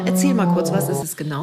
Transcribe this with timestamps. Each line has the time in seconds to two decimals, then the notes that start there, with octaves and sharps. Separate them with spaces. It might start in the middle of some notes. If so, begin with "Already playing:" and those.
Already playing: F#3
0.41 F3
0.53 E3
0.66 D3
0.78 C#3